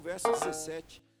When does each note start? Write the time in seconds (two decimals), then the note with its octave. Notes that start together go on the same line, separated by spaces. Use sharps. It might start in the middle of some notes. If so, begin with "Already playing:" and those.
0.25 A#3
0.33 F#4
0.42 D#3